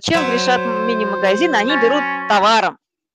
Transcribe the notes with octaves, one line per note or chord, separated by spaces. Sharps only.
F#3 C5 E5 F#5 G#6
C#4 C6 A6